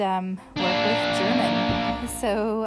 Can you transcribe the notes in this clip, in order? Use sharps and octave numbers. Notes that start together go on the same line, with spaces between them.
A#3 D4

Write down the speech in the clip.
um, work with German. So,